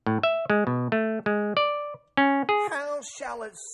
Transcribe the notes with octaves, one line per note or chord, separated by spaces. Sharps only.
A2
E5
G#3
B2
A3
G#3
D5
C#4
G#4